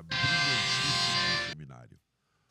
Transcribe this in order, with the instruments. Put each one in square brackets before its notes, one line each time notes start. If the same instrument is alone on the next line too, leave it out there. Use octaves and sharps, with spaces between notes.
[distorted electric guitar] F4 G4 [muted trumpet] C5
[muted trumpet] D5